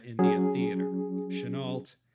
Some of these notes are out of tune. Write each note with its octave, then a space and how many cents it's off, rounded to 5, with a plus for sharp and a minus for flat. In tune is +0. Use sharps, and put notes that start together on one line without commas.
F#3 -5 C#4 +15 G#4 +0